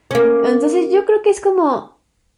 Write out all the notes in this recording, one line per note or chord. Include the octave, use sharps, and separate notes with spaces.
A#3 C#4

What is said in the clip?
Entonces yo creo que es como